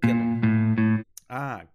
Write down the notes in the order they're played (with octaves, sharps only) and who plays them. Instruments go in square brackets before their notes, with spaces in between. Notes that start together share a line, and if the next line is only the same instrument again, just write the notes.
[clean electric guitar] A#2
A2
A2